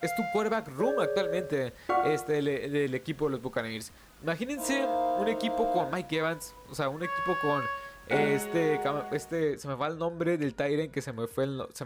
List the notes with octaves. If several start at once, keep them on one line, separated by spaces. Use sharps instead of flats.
F5
G#4 C#5 D5 G6
F4 D5 F#5 C#6 F6
A#3 D#4 E4 C5 F5
B4
C#5
F#3 G#3 F#4 F#5 C#7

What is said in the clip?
Es tu coreback room actualmente, este, del, equipo de los Buccaneers. Imagínense un equipo con Mike Evans, o sea, un equipo con este, este, se me fue el nombre del Tyrant, que se me fue el, se